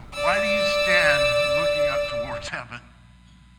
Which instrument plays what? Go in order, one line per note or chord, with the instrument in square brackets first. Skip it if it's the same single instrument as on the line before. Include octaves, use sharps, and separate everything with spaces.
[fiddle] D5 E6